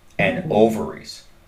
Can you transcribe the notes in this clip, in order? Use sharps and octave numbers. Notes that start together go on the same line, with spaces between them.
E3
B3
F3
D#3
A3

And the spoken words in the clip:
and ovaries,